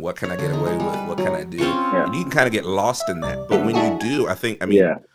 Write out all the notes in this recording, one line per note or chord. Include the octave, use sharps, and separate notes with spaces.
C#5
D3
D#4
G#3
G3
B4
F#3
C4 C#4 F4 C#6
E5
C2 D5
D3 G3 A3 B3
G#3 D4 E4 F#4 G#4 A4
G#5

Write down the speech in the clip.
What can I get away with? What can I do? Yeah. And you can kind of get lost in that. But when you do, I think, I mean, Yeah.